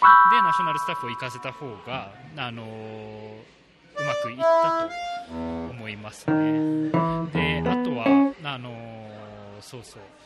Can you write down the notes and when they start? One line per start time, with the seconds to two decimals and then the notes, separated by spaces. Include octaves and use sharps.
0.02 B5 C#6 E6 F#6 G6
3.96 D5
4.39 E4
4.89 F5
5.26 E2
6.28 D#3
6.94 E3
7.35 E2
7.66 B3
8.06 C#4